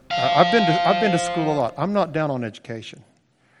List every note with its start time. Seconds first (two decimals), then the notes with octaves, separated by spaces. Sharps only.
0.11 C5 F5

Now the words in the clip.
uh, I've, been to, I've been to school a lot. I'm not down on education.